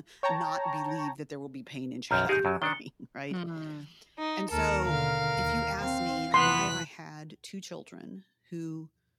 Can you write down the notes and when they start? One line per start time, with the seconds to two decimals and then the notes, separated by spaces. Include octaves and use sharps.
0.23 C#5 G5 A5 A#5
2.11 B1 F#2 A#5 F6 G6
2.29 D#4 G4 G#4 A#4 G6
2.45 F#2 F#3
2.62 D#3 D4 C#7 G7
4.18 D#4
4.52 D#2 A4 A#4
4.86 B2 D3 F5
5.36 D#2
5.80 C4 F5
6.34 F1 E3 B3 C6 F#6 B6